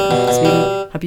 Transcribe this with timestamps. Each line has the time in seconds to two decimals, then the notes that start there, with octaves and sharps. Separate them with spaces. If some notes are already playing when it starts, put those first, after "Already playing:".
Already playing: G3
0.11 B2
0.28 B2
0.45 G3